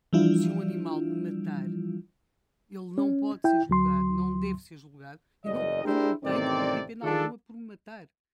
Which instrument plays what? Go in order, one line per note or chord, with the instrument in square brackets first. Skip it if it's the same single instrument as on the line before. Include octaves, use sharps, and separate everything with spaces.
[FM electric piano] E3 F3 G3 D4 E4 F4
[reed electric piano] C#4
E4 G5
D2 F#3 C6
[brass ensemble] F#1 E2 D5 D#5
D4 E4 G4 G#4 A#4 C5
A1 C3 D#3 C4 D5
D#3 D4 F4 G#4 A4